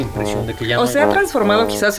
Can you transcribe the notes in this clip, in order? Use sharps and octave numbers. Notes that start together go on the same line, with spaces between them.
G#2
G#2
G#2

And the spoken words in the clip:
impresión de que ya O no se ha transformado quizás